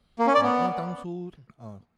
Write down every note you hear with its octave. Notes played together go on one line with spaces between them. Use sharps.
A#3
C#4
D5
B3